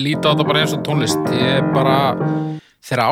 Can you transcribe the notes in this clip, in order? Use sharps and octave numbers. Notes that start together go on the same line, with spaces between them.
F1
D#3
D#2
F1
F1
D#3
D#2
F1
F1
D#3
D#2
F1
F1
D#3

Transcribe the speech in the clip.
líti á þetta bara eins og tónlist. Ég bara Þegar